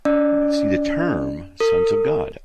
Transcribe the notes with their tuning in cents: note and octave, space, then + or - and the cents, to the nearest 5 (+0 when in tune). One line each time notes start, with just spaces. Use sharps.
D4 -45 D5 +30
A#4 -45 D#6 +0